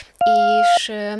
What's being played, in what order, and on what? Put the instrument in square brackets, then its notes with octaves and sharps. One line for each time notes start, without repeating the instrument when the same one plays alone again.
[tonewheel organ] F5